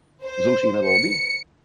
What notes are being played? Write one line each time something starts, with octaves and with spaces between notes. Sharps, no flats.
C5
C#7